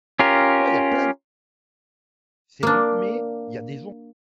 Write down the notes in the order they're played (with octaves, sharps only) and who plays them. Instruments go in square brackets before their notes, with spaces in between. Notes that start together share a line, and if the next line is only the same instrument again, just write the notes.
[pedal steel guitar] C#4 F4 G4 A#4
[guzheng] A#3 D4